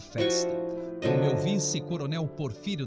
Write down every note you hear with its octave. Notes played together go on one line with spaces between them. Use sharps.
F3 E4 F#4 C#6
D3 F3 F#3 D#5